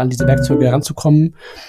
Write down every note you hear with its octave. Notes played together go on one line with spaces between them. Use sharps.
B1 C3 D#3 B3 C#5 F#6
C4 D4 D#4 A4
B2